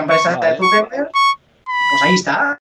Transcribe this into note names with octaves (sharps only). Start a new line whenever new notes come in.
C#6
C#6
C#6
B5